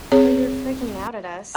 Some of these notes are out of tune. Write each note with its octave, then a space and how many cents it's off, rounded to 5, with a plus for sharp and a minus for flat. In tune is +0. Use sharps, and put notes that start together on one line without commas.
C4 +0 G#4 +0 C#5 +0